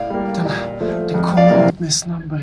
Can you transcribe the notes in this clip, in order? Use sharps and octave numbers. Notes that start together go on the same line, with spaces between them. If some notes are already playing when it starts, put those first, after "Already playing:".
Already playing: A2 D5 F5
G3 A#3
A#2
F3 A3
F2
D5 F5
C3 E3 A#3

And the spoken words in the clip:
Den, den kommer mot mig snabbare.